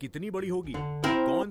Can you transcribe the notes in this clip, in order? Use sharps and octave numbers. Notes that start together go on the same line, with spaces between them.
D3
C4 E4 A#4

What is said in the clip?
कितनी बड़ी होगी? कौन